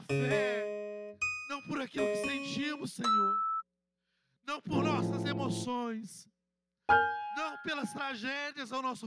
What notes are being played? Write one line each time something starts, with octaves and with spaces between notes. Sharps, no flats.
C#3
G#3
D#6
G#3
C#4
E6
A2 F3 G#3 A#3 C#4 F4
G#5 F6 G6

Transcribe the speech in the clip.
fé, não por aquilo que sentimos, Senhor, não por nossas emoções, não pelas tragédias ao nosso